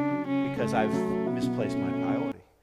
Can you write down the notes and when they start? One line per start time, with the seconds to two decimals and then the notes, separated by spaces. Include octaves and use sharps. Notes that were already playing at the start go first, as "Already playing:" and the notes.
Already playing: C#3 D4
0.11 F#3
0.27 C#3 C#4
0.44 C#3
0.60 C#3 A3
0.77 F#3
0.93 F#3
1.10 F#3
1.26 B3 E4
1.43 B2
1.60 A3 C#4
1.77 B2
1.93 A3
2.09 B2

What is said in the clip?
because I've misplaced my priority.